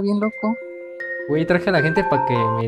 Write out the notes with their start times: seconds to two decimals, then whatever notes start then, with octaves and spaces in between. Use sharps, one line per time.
0.23 C5 C7
0.42 C5
0.62 F4
0.81 C5
1.00 C5 A#6
1.19 F4
1.39 C5
1.58 F4
1.77 G4 G6
1.96 C5 A5
2.16 C5 A#5
2.36 C5 C6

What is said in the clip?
bien loco. Güey, traje a la gente para que me